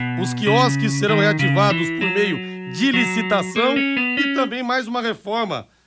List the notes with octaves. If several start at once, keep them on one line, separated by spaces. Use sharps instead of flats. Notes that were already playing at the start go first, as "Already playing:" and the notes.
Already playing: B2
C#3
D#3
C#3
E3
F#3
F#3
A#3
C#4
B3
C#4